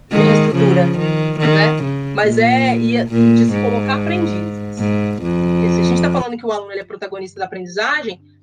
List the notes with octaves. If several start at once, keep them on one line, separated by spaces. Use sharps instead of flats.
D#3 G#3
C#3 F3
D#3
D#3
C#3
A#2
A#2
G#2
G#2
F2